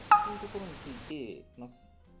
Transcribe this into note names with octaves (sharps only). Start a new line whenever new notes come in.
G#5 D#6